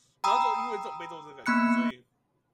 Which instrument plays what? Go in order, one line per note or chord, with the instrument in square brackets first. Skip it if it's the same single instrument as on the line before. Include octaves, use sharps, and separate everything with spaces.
[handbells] G5 A#5 B5 D#6 E6
A#3 B3 B5 F#6 C#7